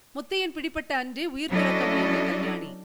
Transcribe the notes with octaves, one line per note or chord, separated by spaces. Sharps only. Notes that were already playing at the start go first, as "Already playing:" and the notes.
F#3 C#4 D4 E4 A4 D#5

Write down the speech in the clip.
முத்தையன் பிடிப்பட்ட அன்றே உயிர் துறக்க முயன்ற கல்யாணி